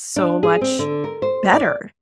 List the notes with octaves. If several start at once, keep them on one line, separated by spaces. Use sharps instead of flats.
D4
G#4
C4
D3
A#4
C5
D5